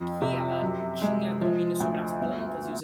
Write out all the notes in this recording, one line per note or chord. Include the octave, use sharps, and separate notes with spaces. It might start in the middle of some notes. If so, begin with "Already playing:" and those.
Already playing: F2
C3
F#2
G#3
F3
D2
G1